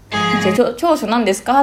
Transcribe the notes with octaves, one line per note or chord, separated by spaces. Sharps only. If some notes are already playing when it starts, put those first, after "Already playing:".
G#2 F3 G#3 G#4